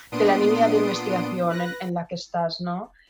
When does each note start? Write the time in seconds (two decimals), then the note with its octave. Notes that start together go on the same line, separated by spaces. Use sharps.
0.12 A#2 B3 D4 C6 D#6 D7
1.49 B4 F#6 A#6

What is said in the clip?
la, línea de investigación en, en, la que estás, ¿no?